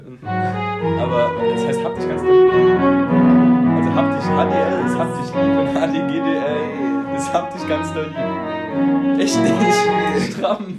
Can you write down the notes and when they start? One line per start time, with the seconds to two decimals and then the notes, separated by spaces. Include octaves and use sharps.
0.24 G#2 F#3 F#4
0.53 G#4
0.81 F#2 E3 A#4
1.09 B4
1.38 A#2 F#3 A#4
1.94 E2 B2 F#3
2.22 F#4
2.51 E2 B2 F#3 F#4
2.79 C#4
3.07 E2 C#3 F#3 B3
3.63 G#2 E3
3.92 C#4
4.20 F#2 D#3 F#3 B3
4.48 C#4
4.77 E2 B2 F#3 B3
5.32 F#2 C#3 E3 C#4
5.89 A#2 F#3 C#4
6.18 C#4
6.45 G#2 D#3 F#3 B3
6.73 C#4
7.03 F#2 E3 C#4
7.58 F#2 E3 D#4
8.15 F#2 D#3 F#3 E4
8.43 D#4
8.71 E2 D#3 F#3 C#4
8.99 C#4
9.28 A#2 F#3 E4
9.57 G#4
9.85 E2 D#3 F#3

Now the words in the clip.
Mhm. Aber es heißt hab dich ganz doll lieb. Okay. Also hab dich, HDL ist hab dich lieb und HDGDL Nee. ist hab dich ganz doll lieb. Nee. Echt nicht. Nee. Stramm.